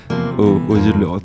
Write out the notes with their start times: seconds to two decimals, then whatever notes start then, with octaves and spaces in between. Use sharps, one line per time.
0.10 E2 C3 F3 A#3
0.42 A2 E3
0.70 C4
0.75 F2 D3 F3 A#3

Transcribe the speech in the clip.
aux, yeux de l'Europe.